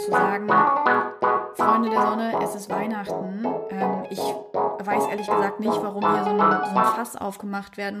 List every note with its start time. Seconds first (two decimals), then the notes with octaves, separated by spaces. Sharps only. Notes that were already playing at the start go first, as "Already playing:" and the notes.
Already playing: G#4
0.12 E2 C#3 G#3 B3
0.48 E2 C#3 G#3 B3 F#4
0.58 D4
0.67 C#4
0.76 D4
0.86 B2 G#3 B3
1.22 B2 G#3 B3
1.59 B2 G#3 B3 E4
1.68 F#4
1.87 A4
1.96 B2 G#3 B3 B4
2.33 F#2 E3 G#3
2.70 F#2 E3 G#3 B4
3.07 F#2 E3 G#3
3.44 F#2 E3 G#3 A4
3.81 F#2 C#3 G#3 B3 B4
3.93 C#5
4.05 G#5
4.18 F#2 C#3 G#3 B3
4.54 F#2 C#3 G#3 B3
4.91 F#2 C#3 G#3 B3
5.04 A5
5.18 G#5
5.28 G#2 E3 G#3 A5
5.65 G#2 E3 G#3
6.02 G#2 E3 G#3 A5
6.15 F#5
6.26 G#4
6.39 G#2 E3 G#3 A4
6.51 F#5
6.63 G#5
6.76 B2 A3 A5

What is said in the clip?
Zu sagen, Freunde der Sonne, es ist Weihnachten. Ähm, ich weiß ehrlich gesagt nicht, warum hier so ein, so ein Fass aufgemacht werden